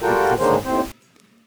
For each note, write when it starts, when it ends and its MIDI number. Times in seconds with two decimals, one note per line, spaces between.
0.01 0.33 55
0.01 0.33 65
0.01 0.33 66
0.01 0.33 69
0.01 0.33 70
0.01 0.33 79
0.39 0.56 50
0.39 0.56 51
0.39 0.56 56
0.39 0.56 58
0.39 0.56 61
0.39 0.56 72
0.65 0.81 39
0.65 0.81 45
0.65 0.81 60
0.65 0.81 72